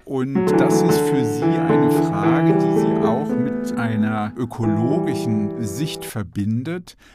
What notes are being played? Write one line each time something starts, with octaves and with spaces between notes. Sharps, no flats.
F#3
D3
E3
D3
D3
E3
D3
E3
E3
G3
A3
A3
B3
E3
G3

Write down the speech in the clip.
Und das ist für sie eine Frage, die sie auch mit einer ökologischen Sicht verbindet,